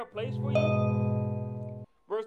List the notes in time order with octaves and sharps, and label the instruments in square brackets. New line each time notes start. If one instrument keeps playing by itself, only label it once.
[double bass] G#2 B2
[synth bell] D#5